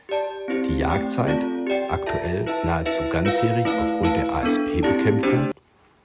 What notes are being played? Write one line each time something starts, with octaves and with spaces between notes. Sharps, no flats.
G4 D5 A5
C4 E4 G4 C5
A3 C4 G4 D5 G5
C4 F4 A4 D5 A5
G4 D5 G5
F4 A4 E5 A5
E4 B4 E5 A5
E4 B4 E5
F4 B4 F5
A3 E4 B4 F5
E4 B4 F5 A5
B3 D4 A4
C4 E4 G4 D5 A5
A3 D4 G4 C5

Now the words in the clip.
Die Jagdzeit, aktuell nahezu ganzjährig aufgrund der ASP-Bekämpfung,